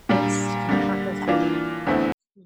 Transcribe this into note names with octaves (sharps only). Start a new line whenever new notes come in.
A#2 G3 D4
D3 G3 A#3
E3 A#3 D4 F4
E2 D3 A3 C4 E4